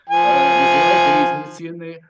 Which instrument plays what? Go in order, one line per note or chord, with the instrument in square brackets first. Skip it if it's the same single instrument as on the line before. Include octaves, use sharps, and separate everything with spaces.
[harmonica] F3 G#5